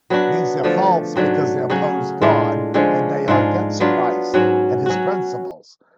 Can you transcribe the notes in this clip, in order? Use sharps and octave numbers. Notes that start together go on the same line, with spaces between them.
F#3 B3 D4 F#4
D3 F3 A3
G#2 F#3 A3 D4
C#3 F#3 C#4 F#4
A2 G#3 D4 F4
D3 F3 G#3 C#4
G#2 G#3 D4 F4
F#3 B3 D4 F4
G#2 F#3 C#4 F#4
F#3 C#4 F#4